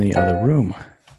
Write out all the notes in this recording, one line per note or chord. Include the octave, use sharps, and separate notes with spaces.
D#4 G#4 C5 F5 G5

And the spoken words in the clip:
the other room.